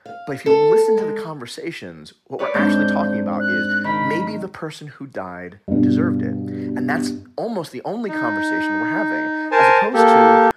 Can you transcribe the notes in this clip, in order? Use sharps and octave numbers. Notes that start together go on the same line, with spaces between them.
F5
A4
G#3
B4 C#5 D5
G#2 C4 D4 G6
F#6
D#3 B5
G2 B2
D#4
A#4 C5 G#5 A5
A#3 G4 A4